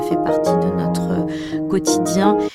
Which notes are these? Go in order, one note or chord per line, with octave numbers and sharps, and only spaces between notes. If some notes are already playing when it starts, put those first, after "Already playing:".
Already playing: D#3 F4 G#4
D#3 F4
A#4 D#5
F2 G#4 C#5
F2
D#3
D#3
G#2 F4 A#4
D#4
G#2 D#4 G#4